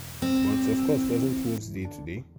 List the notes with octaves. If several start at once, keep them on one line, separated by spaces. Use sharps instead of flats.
C4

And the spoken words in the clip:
But of course, it wasn't Wolves' day today.